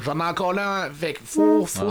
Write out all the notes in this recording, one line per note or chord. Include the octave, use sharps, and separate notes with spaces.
D#4